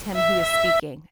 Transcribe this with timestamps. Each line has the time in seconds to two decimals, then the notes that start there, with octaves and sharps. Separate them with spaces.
0.15 E5
0.43 E5